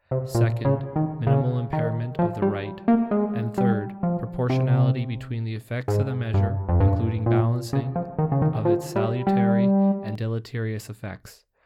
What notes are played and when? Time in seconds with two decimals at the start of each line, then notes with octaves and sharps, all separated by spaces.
0.11 C3
0.34 A#2
0.65 C#3
0.96 D#3
1.27 C#3
1.73 D#3
2.19 F3
2.42 G3
2.88 A#3
3.11 G#3
3.58 G3
4.03 F3
4.50 C3
5.88 G#2
6.34 G2
6.69 F2
6.80 G2
7.26 A#2
7.73 C#3
7.96 F3
8.19 D#3
8.32 C#3
8.42 D#3
8.65 F3
8.96 G3
9.27 G3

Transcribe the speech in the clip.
Second, minimal impairment of the right and third, proportionality between the effects of the measure, including balancing of its salutary and deleterious effects,